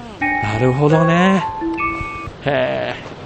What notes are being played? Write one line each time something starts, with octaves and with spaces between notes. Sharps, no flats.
D4 G5 G#5 A#6 C#7 D#7
C5 G5 C#6 G#6
C6
A5
E4
D6 C#7 D#7 E7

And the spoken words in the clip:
う。んなるほどね。へえ。